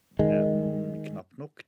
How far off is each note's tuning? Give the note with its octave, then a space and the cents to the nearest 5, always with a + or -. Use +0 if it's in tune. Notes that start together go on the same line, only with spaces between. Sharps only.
D#3 +0 G#3 +0